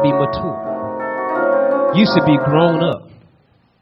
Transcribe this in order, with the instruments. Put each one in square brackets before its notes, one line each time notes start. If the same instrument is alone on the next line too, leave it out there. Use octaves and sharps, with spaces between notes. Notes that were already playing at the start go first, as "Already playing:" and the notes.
Already playing: [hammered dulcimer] A2 F#3 A3 D#4 A4
F#4
C3 D#3 A3
A4
F#4
D#4
C#3 F3 A3 F4
C4
C#4
C4
C3 F#3 A3 A#3
A#3
C4
F4
C5
C#3